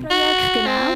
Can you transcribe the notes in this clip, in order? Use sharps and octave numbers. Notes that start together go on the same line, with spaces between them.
F#4
C4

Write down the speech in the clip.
Projekt, genau.